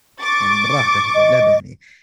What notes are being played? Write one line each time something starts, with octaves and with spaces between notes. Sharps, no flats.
C#6 D6 A6
D#5